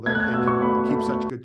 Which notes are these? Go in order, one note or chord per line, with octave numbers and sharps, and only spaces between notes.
A3 G#6
F#6
G#6
B2 E6
C#6
A3 B5
A3